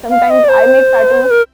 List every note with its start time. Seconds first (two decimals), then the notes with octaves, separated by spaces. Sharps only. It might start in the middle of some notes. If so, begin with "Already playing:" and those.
0.10 F5
0.30 D#5
0.44 D5
0.49 C5
1.30 A#4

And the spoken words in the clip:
Sometimes I make tattoos